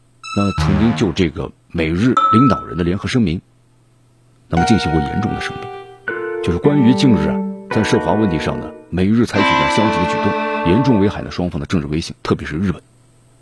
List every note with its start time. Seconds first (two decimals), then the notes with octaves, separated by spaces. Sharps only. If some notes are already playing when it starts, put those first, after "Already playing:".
0.23 E6
0.58 D#2
2.17 E6
4.57 A#4 F#5
5.26 G4
6.08 F4 A4 A#4 F#6
6.65 G3 A4
7.71 A#3 D#4 F#4 A4 B4
9.36 C4 D4 E4
9.81 A3